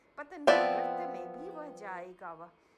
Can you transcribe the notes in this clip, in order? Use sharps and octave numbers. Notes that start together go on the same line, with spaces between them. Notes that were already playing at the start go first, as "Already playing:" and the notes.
F3 B3 C4 E4 D5